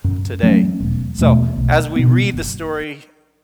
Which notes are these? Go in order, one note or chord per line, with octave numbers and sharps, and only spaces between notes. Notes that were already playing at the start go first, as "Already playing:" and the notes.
F#2
F#3 A3 C#4
E1
E2 B2 A3
B1
B2 B3
F#1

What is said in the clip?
today. So, as we read the story